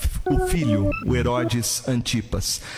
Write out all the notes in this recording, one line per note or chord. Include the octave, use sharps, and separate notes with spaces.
F#4
D4
E6
D#2
E4